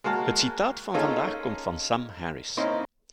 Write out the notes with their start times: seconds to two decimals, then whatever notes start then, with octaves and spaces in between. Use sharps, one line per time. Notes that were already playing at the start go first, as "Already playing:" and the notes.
0.04 G#3 A#3 F#4 A5 F6
0.94 A#3 C#4 D#4 F4 G#4 A4
2.57 A#3 C4 C#4 D#4 E4 D#5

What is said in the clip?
Het citaat van vandaag komt van Sam Harris.